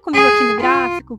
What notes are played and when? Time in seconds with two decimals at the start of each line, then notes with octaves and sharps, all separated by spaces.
0.14 G#4
0.61 F4